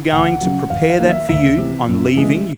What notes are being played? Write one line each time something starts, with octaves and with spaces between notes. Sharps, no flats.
D2 F#5
C#3 F#3
D#2 F5
F5
D#3 F#3 A#3
E5
D2 E5
C3 E3
F#2
C#3 E3 G#3